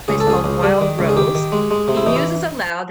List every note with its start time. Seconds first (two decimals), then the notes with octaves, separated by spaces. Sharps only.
0.08 C#2 G#4
0.20 A4
0.27 C#2 G#4
0.44 C#2
0.63 G3
0.81 D#3
0.99 C#2
1.09 G#4
1.17 D#3 G4
1.35 D#3
1.52 G#3
1.71 G#3
1.88 C3
1.97 E4
2.06 E3 D#4
2.16 E4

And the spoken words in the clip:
place called Wild Rose. He muses aloud